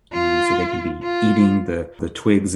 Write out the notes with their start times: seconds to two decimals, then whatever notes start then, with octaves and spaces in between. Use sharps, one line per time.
0.13 F4
1.03 F4